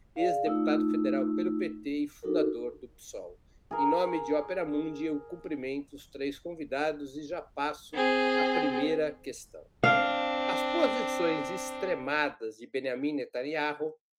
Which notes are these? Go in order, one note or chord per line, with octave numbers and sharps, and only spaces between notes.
G#4 D5 F5
A3 D#4 F4 E6
D4 D#4 F#4 A4 A#4
G#4 A#4
C4 G#4
C4 D4 F5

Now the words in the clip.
ex-deputado federal pelo PT e fundador do PSOL. Em nome de Ópera Mundi, eu cumprimento os três convidados e já passo à primeira questão. As posições extremadas de Benjamin Netanyahu